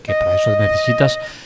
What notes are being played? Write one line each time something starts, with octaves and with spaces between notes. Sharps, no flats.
D#5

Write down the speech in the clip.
Que para eso necesitas